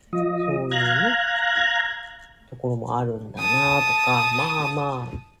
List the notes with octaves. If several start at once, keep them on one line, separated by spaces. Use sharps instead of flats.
F3 D#5
F5 A#5 F#6 G#6
A5 D#6